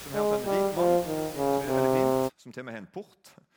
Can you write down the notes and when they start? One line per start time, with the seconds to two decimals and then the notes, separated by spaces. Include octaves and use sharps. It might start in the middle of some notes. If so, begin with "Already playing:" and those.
0.15 G#3
0.46 G3
0.76 F3
1.06 D#3
1.37 C#3
1.67 C3